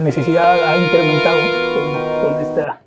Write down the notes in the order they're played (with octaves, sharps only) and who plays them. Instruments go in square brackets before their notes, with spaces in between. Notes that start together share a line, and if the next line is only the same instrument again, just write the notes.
[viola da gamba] F4 A#4
[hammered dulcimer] E3
B3 F#4
D#3